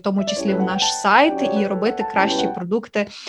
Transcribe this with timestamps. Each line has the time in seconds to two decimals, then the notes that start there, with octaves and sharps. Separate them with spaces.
0.18 E5
0.27 D5
0.37 A2 G3 C#4 E4 A4 C#5
0.48 B4
0.60 F#5
0.70 G5
0.82 A5
1.12 G5
1.26 F#3 C#4 G4 D5 G5
1.41 C#5
1.56 B4
1.72 A4
1.86 F#5
2.01 A5
2.16 B2 G3 C#4 E4 B4 A5
2.28 G5
2.39 F#5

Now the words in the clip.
тому числі в наш сайт, і робити кращі продукти